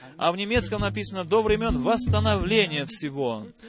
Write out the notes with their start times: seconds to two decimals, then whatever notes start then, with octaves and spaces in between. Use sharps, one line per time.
0.55 G#2 G3
0.79 G#2
1.48 E3
1.69 B3
2.07 F#2 C#3
2.41 E3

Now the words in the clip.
А в немецком написано до времен восстановления всего.